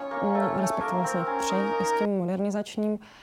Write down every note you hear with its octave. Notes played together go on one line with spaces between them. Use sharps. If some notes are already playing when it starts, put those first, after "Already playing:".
Already playing: C#4 D#4 F4 C#5
A#3
A3
A3
A4
A#3 A#4
C4
C#4
D#4
D#4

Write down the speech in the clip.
mm, respektive vlastně tři, i s tím modernizačním,